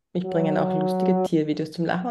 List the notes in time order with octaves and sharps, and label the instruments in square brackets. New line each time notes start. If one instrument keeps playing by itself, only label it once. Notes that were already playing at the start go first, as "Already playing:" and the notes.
[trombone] F#3